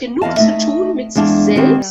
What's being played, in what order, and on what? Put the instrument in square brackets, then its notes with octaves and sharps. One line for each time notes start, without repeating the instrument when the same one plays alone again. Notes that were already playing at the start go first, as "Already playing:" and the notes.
[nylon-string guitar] E2 D#5 F5 A5
A3 D#4 E5
E2 G#3 D4 F5 A5
D#3 B3 C4 G4 G#4